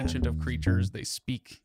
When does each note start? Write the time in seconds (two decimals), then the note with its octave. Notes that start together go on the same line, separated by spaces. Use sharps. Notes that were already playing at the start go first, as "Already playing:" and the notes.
0.05 E2
0.22 D#2
0.67 F#2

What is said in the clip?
ancient of creatures. They speak.